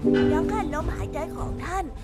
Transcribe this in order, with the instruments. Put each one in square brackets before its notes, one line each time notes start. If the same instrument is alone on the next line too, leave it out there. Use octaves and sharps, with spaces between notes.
[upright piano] B3 D4 G4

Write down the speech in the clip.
ยังแค่ลมหายใจของท่าน